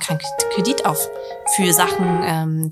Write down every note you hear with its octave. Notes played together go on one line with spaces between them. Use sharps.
C#5
G#5
A#4 G#5
G#4
C#5
E5
F5
C5
F5
G#5
G#4 F5
F5
G4
F5
F#4
G#5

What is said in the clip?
keinen Kredit auf. für Sachen, ähm,